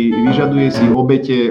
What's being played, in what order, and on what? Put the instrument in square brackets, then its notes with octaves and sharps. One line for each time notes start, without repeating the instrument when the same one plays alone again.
[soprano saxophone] A4
[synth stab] C#2 G#2 [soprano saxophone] F#5
[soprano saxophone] E4
[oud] E2 G2 A#2 [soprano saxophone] C#5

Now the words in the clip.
vyžaduje si obete